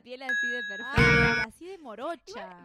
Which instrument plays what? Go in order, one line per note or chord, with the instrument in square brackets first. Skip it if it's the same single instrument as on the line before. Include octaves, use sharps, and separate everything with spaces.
[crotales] G#6
[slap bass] B1 D3 D#3 [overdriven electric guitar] A#3 [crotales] F#6 C#7 D7